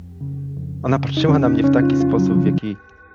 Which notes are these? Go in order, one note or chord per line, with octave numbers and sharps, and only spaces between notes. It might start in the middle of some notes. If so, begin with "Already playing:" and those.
Already playing: F2
C#3
F2
C#3
D#4
F2 C#4
D#4
C#3 C#4
F4
F2 F4
F#3
C#3 F3